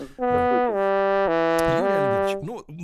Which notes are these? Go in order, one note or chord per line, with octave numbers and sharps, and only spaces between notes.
B3
G3
E3
G3